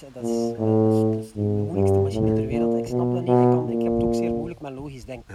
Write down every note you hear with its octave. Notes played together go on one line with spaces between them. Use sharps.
A#2
A2
G#2
G2
A2
A#2
B2
B2
A#2